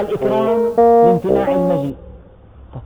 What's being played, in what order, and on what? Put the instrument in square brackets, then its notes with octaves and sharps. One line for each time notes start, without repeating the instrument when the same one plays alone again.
[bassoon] C3
A#4
A#3
C2
C#4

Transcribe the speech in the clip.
الإكرام لامتناع المجيء.